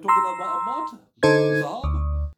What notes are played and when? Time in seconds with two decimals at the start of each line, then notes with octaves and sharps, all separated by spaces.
0.08 A#5 C6 E6
1.23 D3 D#4 A4 C5 G#6
1.84 D2